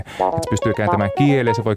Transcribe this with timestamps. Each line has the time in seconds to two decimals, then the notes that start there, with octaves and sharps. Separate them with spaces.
0.20 F#2
0.32 E3
0.47 B4
0.62 C#5
0.74 A#5
0.87 F3
1.01 C#5
1.17 F#4
1.29 C4
1.47 A#4